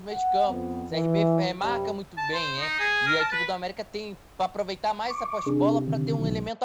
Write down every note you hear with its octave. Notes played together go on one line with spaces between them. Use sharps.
F#5
F2 B3
E3
F#2 C3 G3
A5
C5
D#4
G#4
A#4
A5
B4
C#6 D6
C3 D4 G#4
D3 D#3
B1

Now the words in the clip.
no meio de campo. O CRB é, marca muito bem, né? E a equipe do América tem para aproveitar mais essa poste bola para ter um elemento